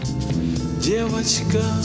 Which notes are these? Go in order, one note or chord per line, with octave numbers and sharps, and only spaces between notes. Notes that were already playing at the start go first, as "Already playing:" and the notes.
C#2 C3 D#3 G#3
G2 E3 G3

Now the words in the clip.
девочка,